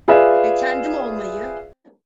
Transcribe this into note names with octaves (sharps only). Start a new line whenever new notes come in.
F4 G#4 B4 D5 E5